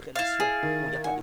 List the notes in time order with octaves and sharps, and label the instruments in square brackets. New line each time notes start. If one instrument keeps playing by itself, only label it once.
[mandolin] E4 F5 [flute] A6
[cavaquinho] G#4
[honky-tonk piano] D#3
[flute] F#5 [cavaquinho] G#5